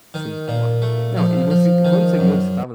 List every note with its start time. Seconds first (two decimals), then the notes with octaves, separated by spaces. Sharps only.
0.14 D#3
0.48 A#2
0.82 A3
1.17 F3
1.50 F3
1.85 D#3
2.19 F#2